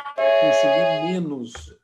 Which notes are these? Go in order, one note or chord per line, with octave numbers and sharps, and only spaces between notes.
G#4 C#5 E5